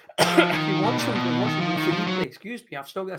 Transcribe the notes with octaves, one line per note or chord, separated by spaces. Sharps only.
F3
D#3
B2
A#2
B2
D#3
F3
D#3
F3
F#3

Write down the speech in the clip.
if you watch him, if you watch the replay, excuse me, I've still got a